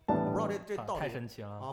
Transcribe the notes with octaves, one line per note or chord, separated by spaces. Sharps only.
A2 E3 G3 B3 D4 A5